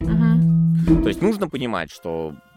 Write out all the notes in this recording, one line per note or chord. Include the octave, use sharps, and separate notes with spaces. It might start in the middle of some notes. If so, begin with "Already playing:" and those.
E3
E4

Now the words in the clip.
Мгм. То есть нужно понимать, что